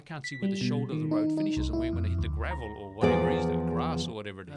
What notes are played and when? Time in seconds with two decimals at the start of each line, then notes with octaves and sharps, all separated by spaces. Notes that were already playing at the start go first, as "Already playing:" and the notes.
0.24 B6
0.42 G3
0.61 B2
0.92 D#3
1.11 D#4
1.37 D#4
1.57 C2
1.73 E4
1.93 F2
2.19 D2
2.51 A#5
3.01 E2 F3 G#4 D5